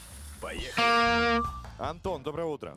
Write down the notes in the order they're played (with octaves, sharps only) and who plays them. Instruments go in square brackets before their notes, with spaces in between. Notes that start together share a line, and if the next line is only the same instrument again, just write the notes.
[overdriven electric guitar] A#3 [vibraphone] D6